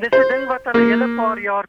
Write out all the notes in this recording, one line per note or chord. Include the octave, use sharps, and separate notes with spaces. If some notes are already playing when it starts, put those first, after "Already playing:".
C5
A#3